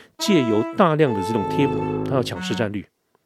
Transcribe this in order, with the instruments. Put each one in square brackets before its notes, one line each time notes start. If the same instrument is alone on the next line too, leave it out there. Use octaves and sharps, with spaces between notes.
[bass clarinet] E4
A4
[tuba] G#1
[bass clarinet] F#3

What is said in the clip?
借由大量的这种贴补，它要抢市占率，